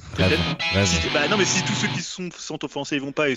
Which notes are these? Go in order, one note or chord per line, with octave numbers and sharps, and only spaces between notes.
E2 D#5
E5 G#5
D2 B2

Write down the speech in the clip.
peut-être. hein. rêve. Si- bah, non, mais si tous ceux qui sont, sont offensés ils vont pas et